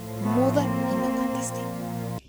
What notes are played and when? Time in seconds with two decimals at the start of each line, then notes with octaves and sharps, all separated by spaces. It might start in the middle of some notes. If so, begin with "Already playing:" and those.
Already playing: A2 F3
0.23 A3 B3
0.59 A#3 C4
1.32 A#2 F3